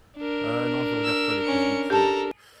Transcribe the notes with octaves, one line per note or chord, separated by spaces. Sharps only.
D4 A#4
E6
C#4 C#7
G4 A4 A5 A#5